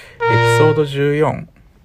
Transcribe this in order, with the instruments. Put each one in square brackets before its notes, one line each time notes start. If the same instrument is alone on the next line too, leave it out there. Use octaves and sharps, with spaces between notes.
[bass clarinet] A#2 [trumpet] A#4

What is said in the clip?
エピソード14